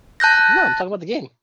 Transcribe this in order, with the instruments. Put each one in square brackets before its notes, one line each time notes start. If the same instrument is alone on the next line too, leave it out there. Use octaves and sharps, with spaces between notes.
[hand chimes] A5 F#6 G6 A#6